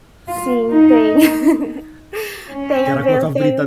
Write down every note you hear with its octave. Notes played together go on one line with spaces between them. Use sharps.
F4
D#4
C#4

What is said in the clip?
Sim, tem. tem que a era ver. a favorita tenho...